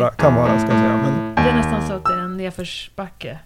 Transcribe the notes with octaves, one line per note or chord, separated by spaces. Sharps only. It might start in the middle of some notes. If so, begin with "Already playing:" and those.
E2
A2
A2
D#2
E6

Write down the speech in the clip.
vara, kan vara ska jag säga. Men Men det är nästan så att det är en nedförsbacke.